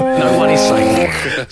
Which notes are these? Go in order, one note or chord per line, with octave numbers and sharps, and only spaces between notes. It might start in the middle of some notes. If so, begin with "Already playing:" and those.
Already playing: C4
B2
G#3
A2
F3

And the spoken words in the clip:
no one is safe.